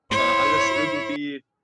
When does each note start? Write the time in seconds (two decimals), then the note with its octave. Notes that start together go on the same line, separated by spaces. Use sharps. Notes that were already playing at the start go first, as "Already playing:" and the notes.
0.12 E4 C5 C#5